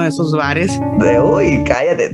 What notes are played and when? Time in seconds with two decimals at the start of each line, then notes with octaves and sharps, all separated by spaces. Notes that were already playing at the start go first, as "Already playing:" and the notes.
Already playing: C#4
0.19 D3
0.44 F#2
0.69 A#2 C#4
0.82 D4
0.93 C2 D#4
1.06 D4
1.19 D3
1.43 D#2